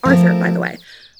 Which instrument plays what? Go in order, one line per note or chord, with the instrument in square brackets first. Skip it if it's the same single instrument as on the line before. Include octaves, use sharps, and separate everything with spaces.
[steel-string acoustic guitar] F3 A3 C4 A#4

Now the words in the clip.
Arthur, by the way.